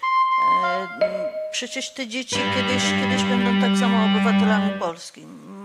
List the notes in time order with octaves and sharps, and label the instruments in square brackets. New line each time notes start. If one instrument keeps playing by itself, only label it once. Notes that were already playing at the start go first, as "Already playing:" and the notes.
[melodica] C6
C6
F5
[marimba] D#5
[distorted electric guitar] G3 B4